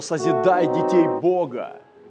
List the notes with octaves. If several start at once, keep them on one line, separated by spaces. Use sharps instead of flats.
A3 F#4
F#3 B3 C4 D#4